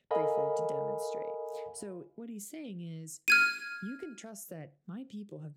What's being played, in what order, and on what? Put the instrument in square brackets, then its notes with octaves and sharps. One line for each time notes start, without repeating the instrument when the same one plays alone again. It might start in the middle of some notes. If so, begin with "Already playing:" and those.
[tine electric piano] A4 A#4 D#5 F5 G#5 B5
[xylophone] F6 G#6 D#7